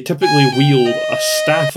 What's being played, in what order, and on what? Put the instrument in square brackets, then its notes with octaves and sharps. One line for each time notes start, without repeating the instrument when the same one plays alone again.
[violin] G#5
G5
D#5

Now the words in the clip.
typically wield a staff